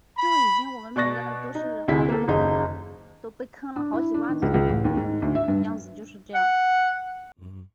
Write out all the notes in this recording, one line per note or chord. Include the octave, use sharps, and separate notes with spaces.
B5
B2 D5 C#6 F#6 A6 A#6
D#4
D2 C3 E4 G#4 B6
A#3 A4
F#1 D#2 D#4 G#4
D4
E4
D4
D#3
C#2
C#2
A1
D#2
G#2
D2
E5
G2
F#5